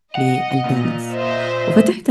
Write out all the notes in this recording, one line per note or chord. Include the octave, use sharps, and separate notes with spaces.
D#5 F#5
A#2
C5 D#5 E5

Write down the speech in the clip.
لل business وفتحت